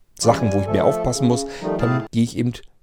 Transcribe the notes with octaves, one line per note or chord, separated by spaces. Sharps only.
C#3 E3 G3 F4 D5
G3 G#5
F3 A3 A4
C#3
D#3 F3 G3 A3 D#4
A2 A3 E4 G#4 F5 A5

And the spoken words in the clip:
Sachen, wo ich mehr aufpassen muss. Dann gehe ich eben,